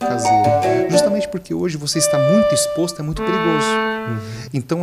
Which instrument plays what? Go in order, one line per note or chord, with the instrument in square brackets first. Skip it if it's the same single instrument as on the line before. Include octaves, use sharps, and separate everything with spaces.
[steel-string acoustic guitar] G3 B3
F#5 A#5
D3
E3 F#3 E4 C#5
D3 D4
[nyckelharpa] D5
A3